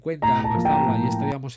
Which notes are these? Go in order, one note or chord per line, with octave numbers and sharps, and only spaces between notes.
A2 A#5
A5
F3 A#3
G5
A2